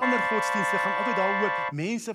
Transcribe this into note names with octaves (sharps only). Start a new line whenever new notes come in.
C5 D5 F5 A5 B5 C#6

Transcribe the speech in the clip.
ander godsdienste gaan altyd daaroor mense